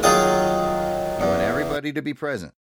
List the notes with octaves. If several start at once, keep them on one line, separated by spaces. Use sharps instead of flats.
D#3 F#3 F4 G#4 D6 D#6
E2